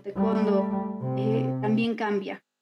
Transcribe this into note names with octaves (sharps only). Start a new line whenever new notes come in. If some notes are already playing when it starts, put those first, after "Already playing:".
G3 A3
C3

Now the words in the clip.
taekwondo, eh, también cambia,